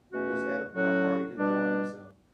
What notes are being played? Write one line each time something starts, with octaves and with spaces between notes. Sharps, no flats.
E2 B2 A3 C#4 F#4
A2 F#3 C#4 F#4
B2 G3 D4